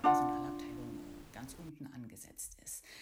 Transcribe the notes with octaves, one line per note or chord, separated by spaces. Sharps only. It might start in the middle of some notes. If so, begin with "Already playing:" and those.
D4 F4 F#5